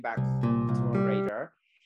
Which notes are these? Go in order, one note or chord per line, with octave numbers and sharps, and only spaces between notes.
C2
A#2
C2
G3